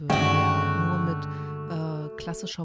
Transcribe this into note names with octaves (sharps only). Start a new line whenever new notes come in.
G2 D3 D#3 G#3 A3 C#4 F#4 G5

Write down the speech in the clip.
wird, in der nur mit äh, klassischer